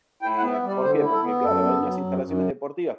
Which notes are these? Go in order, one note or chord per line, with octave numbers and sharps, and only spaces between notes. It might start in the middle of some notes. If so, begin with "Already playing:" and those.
E4 G5
F#5
B3
E5
G3 D5
D3 C5
E4
A4
B3
F#2 A4
B3
F#3
F#2
F#2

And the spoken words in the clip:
Eh, ¿Por qué? Porque, claro, hay unas instalaciones deportivas,